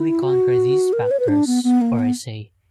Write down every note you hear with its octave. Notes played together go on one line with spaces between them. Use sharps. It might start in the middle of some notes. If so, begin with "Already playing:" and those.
Already playing: E4
F#4
A#4
B4
C#5
B4
D4
B3
B3
A#3
B3